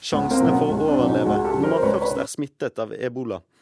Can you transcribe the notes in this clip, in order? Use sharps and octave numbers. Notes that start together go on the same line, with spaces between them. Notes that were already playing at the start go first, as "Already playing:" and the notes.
C#2 B3
A#3 C4
B2 F#3
B3 C#4
C#2
C4 D4
B2 F#3
C#4 D#4
C#2 F#4 G#4
G4 A4
C#3 F#3
A#4 C5
C5
C#2 B4 C#5
B4 C#5
C#3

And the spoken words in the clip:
Sjansene for å overleve når man først er smittet av ebola,